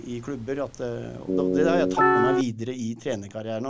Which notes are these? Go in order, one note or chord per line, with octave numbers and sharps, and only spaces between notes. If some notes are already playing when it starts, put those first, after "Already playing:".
F#2
C#3 F#4 A5 E6 A6